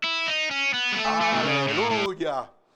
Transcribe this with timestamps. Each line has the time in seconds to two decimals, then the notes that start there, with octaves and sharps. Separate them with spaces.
0.04 E4
0.28 D#4
0.51 C#4
0.74 B3
0.92 G#3
0.97 A3
1.21 A3
1.33 B2
1.44 C#3
1.68 A2
1.91 A2